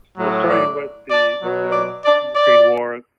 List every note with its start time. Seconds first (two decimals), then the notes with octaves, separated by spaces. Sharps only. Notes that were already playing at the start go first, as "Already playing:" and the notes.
0.17 A2 F#3
0.48 D5
1.11 D5
1.42 B2 F#3
1.73 D5
2.05 D5
2.36 D5